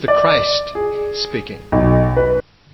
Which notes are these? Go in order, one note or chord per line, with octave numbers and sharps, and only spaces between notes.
D5
G#4
B1
B4